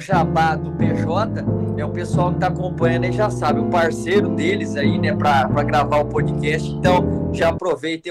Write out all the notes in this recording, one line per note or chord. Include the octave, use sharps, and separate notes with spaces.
E2 D3 F3
A1 G#2 E3 B3 D4
G#1 G#2 F3 A3
E2 D3 F3
B1 B2 B3 F4
A2 G#3 B3 F4
G#2 F3 A3 C4 E4
A1 G#2 F3
B1 B2 A3 D4
D2 D3 F3 A3
F1 E2 C3 G#3 D4